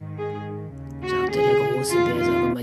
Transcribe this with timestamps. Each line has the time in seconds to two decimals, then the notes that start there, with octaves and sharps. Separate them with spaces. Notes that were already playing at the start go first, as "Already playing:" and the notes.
Already playing: G#2 D#3
0.18 G#4
0.75 D#2 C#3
1.03 F#4
1.33 G#4
1.90 F2 C3 D#3 F4
2.18 F4